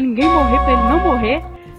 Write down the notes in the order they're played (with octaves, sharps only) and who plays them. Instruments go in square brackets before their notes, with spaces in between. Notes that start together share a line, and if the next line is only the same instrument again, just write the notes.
[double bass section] B1 [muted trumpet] C#5 [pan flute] F#5 [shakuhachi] C#6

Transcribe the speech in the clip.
ninguém morrer, para ele não morrer,